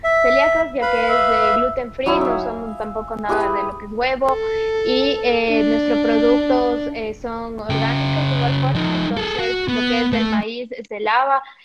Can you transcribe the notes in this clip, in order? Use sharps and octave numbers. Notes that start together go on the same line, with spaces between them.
E5
B4 F5 B5
E5
F#3 D#4 E4 G#5
E5 F5
E4 G4 G#4 B4
A4
D4
C#3 G5
F3 D#4
G#4 A4
F#4
B3
A3